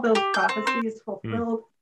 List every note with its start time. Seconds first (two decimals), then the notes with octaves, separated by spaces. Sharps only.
0.15 G4
0.34 G6
0.49 C4
0.67 C4